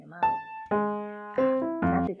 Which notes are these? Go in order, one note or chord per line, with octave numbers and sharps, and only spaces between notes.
A5
G#3
C4
E4
F2